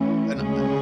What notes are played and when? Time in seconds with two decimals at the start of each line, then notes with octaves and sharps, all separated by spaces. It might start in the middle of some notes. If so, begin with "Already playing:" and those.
Already playing: E3 A3 C#4
0.36 D2 C#3 G#3 C#4 G#4